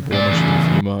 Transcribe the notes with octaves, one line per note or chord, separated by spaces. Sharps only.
A#2 D5
E2 C#3